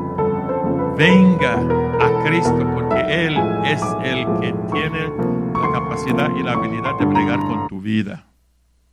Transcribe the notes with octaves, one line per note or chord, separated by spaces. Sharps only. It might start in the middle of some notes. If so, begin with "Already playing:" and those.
Already playing: G1 F2 C#3 F3 B4
G1 A4
C5
F2 C#3 F3
B4
A#4
E1 B4
B4
E2 B2
A#4
A#4
E1 A4
E2 B2 A#4
B1 E5
A2 F3 G#3 G#5
B1 D6
A2 F3 G#3
D2 C#6
C3 F3 A#3
C#6
D2 C6
C3 F3 A#3
A1 C#6
C6
G2 D3 G3
A#5